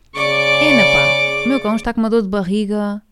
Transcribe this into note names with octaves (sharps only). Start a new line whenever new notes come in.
C#3 D5 C#6 D6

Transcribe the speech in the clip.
Ena pá, o meu cão está com uma dor de barriga.